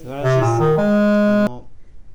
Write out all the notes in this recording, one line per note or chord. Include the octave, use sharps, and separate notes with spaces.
C3
A#2
D#3
G#3